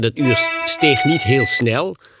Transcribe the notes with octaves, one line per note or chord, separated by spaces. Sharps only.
E4
F#5
B6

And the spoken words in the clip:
dat uur steeg niet heel snel.